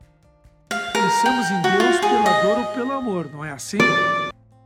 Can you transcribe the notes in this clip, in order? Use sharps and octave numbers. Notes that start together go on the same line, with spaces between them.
F5
A#4
G5
F#4
F4
G#4
D#5
D5